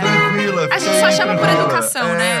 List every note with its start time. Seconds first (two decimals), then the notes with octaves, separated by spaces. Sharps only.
0.02 D#2 G#4 B4
0.38 C5
0.79 C4 D#4
1.37 A2 E3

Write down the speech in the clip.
tranquila, fica A gente aí só chama por tranquila. educação, É, né?